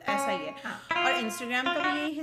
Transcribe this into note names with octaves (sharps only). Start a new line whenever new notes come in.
C#4
E4
F4
F4
F4
F#4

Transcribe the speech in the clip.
ایسا ہی ہے۔ ہاں۔ اور انسٹاگرام کا بھی یہی